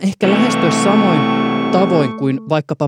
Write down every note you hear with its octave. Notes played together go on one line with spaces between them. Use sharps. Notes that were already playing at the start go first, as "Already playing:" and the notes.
C3 E3 A3 C#6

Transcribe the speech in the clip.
ehkä lähestyä samoin tavoin kuin vaikkapa